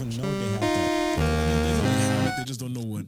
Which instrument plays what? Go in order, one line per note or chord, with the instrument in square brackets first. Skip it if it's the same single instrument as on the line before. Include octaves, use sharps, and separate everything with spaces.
[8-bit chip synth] G3
D#4 F4
D#2 A#3
G#2 C3 C4
F#5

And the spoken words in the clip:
even know they have that. No, I mean they know they have it. They just don't know what.